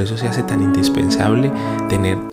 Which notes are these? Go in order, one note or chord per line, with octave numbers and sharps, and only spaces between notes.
F#3
F#3
C#4
C#4
C#3
C#3
A3
C#3
G#3
A2
E4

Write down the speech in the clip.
eso se hace tan indispensable tener